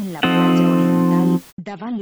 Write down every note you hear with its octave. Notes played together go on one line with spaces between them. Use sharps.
F3 C4 D#4 A4 F#5